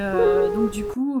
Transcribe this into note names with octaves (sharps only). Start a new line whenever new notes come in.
F#4
A#4
G#4